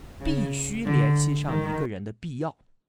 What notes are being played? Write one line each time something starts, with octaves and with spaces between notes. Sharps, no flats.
C#3
D3
D#3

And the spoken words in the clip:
必须联系上一个人的必要。